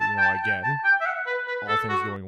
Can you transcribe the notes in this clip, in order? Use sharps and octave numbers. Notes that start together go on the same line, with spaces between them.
A5
G5
A5
G5
A5
G5
E5
F#5
B4
B4
A4
F#4